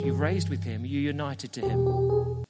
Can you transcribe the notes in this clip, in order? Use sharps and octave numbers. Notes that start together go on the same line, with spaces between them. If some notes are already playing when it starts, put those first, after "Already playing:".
Already playing: G2 E3 G#4
E2 B2 G4
G4
G#4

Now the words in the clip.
you've raised with him, you're united to him.